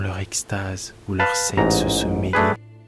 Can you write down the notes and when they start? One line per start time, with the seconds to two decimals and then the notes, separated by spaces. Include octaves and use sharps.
1.20 B4 F5 A5
1.57 A1 G#2 A#5
2.33 A3 D4 G#4 B4